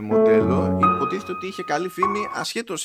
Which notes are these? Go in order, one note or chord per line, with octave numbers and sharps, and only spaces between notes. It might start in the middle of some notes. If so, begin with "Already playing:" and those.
A3
F#2
D#6
C#6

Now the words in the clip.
μοντέλο υποτίθεται ότι είχε καλή φήμη ασχέτως